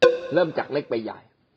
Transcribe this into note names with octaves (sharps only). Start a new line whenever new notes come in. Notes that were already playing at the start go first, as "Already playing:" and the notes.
F4 B4 C5